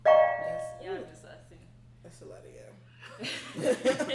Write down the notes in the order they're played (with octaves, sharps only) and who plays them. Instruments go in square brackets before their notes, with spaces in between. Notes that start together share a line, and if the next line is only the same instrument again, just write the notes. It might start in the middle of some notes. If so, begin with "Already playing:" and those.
[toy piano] D5 D#5 F5 G5 A#5 C#6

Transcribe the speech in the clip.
Like That's- yam ooh. is a thing. that's a lot of yam.